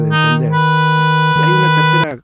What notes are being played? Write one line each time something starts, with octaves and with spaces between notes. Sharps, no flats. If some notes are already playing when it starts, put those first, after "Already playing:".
Already playing: D#3
D#4
B4
D#3